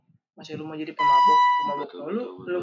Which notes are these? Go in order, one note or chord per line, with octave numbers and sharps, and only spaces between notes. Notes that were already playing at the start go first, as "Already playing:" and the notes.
B5